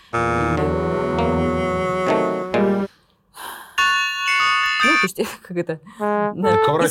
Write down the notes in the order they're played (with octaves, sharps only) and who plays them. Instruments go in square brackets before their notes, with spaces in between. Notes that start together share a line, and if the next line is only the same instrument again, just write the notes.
[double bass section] E2 [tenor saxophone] A#2
[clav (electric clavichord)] D3 [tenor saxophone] F#3
[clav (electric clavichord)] A#3
C3 D#3 A3
[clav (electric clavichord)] A#2 G#3 [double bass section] G3
[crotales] C#6 F#6 A6 F7
C7 C#7 E7 F#7
D#6
A6
D#6 G6 A6 D7
[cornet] G#3
A4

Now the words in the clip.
И э, ну, то есть, как это... Да к и врачу.